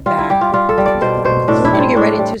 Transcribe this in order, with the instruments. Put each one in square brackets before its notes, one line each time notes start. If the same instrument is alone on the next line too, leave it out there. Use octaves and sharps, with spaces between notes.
[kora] G3 F4
E4
G3 G4
F4
G3 F4
A4
G3
D5
B2 C5
B2 C5
A2 D4
E4
G3
C5
A2 D4
G3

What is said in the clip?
back. So we're gonna get right into